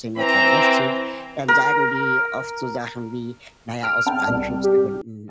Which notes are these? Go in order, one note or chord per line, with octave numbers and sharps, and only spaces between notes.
E3 C4 A#5
A#4
E6 F6 D7
C4 G5 A5
C2 D5
G4